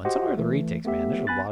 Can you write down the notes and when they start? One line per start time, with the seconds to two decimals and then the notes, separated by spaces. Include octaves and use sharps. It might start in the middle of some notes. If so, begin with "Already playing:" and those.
0.05 F#4 G4 C5 D#5 F#5
0.37 E3 A3
0.85 A3 B3 G4 E5
1.27 B3 G#5 B5 F#6 A6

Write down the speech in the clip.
And so are the retics, man. There's a lot